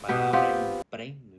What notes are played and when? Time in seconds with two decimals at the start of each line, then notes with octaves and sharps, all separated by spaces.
0.08 B2 B3 G4
0.33 B3 C4 F4 G4